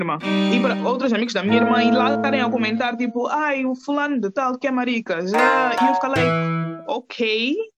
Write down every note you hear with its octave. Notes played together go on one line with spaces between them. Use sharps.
G3 D#4
A2 A#3 F5 A#5
D#3 F4
F#3
E3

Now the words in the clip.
irmã. E para outros amigos da minha irmã, e lá estarem a comentar, tipo, ai, o fulano de tal que é maricas. Uh, e eu ficar like, ok,